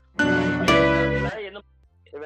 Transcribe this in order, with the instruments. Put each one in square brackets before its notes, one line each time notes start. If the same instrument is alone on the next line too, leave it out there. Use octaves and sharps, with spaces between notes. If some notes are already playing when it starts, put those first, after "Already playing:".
[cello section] F2 B2 F#3 [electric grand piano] D4 F#6
[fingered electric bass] C#2 C#4 [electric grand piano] E4 [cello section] B4 [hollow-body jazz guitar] D5